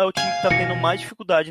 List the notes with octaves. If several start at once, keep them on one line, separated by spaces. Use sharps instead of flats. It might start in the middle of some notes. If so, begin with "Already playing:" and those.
F5 G#5
B2 E3 A#6 C#7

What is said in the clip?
é o time que está tendo mais dificuldade